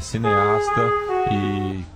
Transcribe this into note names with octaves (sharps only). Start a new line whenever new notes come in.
G#4
G#4
F#4